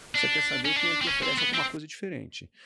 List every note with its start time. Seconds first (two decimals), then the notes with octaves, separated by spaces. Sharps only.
0.15 D4
0.65 C#4
0.76 D4
1.01 C4
1.07 C#4
1.23 C4
1.38 B3
1.54 C4